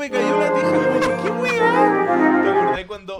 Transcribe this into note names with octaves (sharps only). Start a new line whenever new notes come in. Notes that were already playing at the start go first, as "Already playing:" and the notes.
F3 G#3 D4 G#4 C5
G2 D3 F3 A#3 D#4
G2 F3 A#3
A#2 F3 G#3 C4 D#4 A#4
G#4
G4
G#2 F3 C4 F4
D#4
F4
G4
C3 F3 G#3 C4 G#4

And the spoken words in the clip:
me cayó la teja. Como, ¿por qué weá? ¿Te acordás cuando.